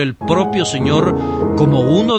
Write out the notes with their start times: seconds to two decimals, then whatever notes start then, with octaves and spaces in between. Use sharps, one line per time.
0.21 A2 G#5
0.24 G#3
0.40 F#5
0.60 D#5
0.80 E2 C#3 E3 G#3
1.00 A4
1.20 G#4
1.41 G#2 E3 G#3 A4
1.60 B4
1.81 D#5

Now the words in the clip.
el propio Señor como uno